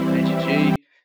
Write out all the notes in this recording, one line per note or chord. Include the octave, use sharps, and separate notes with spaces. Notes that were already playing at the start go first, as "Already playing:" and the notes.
Already playing: E3 G3 C4 E4
G5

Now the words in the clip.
é DJ,